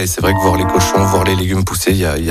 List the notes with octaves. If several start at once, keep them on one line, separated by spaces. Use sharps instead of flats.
D4 E5 A5 A#5 C6
A#3 E4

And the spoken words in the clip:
Et c'est vrai que voir les cochons, voir les légumes pousser, il y a, y